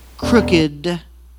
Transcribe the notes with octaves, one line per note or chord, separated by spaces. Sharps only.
E1